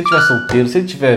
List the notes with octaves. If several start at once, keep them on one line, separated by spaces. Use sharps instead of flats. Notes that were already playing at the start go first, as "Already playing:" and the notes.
D6
F6
F#6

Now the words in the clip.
ele tiver solteiro, se ele tiver